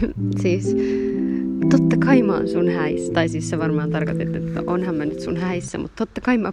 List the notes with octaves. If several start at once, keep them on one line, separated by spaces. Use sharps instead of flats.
A2 G3 D4
A3 C4 G4
G3 C4 E4
E3 G3 C4 E4
A3 E4 G4 B4
F3 C4 F4 A4 C5
A2 E3 B3 E4
E3 A3 D4 A4
E3 A3 E4 B4
A3 D4 F4 B4
F3 B3 E4 G4 C5
C3 G3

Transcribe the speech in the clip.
siis totta kai mä oon sun häissä. Tai siis se varmaan tarkoitit, että onhan mä nyt sun häissä, mutta totta kai mä